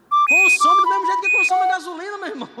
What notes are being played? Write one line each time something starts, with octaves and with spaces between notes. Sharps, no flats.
D6
D#7
D6
B5
B5
D#7
F#5